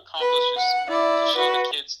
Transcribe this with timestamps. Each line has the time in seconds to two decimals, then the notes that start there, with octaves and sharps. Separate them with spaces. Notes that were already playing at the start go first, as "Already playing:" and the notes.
0.20 B4
0.57 F#5
0.89 E4 D5
1.35 F#4 B4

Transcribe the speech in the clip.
accomplish is to show the kids